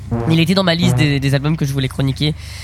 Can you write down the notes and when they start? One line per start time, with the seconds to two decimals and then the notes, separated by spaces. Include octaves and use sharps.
0.11 A#2
0.82 B2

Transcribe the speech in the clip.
il était dans ma liste des, des albums que je voulais chroniquer.